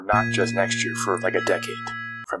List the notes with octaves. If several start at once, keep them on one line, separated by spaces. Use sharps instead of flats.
A#2 G#6 B6 D#7
E6 G#6 B6